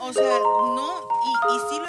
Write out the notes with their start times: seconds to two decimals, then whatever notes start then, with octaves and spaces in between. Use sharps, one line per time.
0.16 G#4 C5 D#5
0.31 C6
0.45 A#5
0.59 C6
1.10 A#5
1.27 A#5
1.34 F6
1.42 G#4 F5 D#6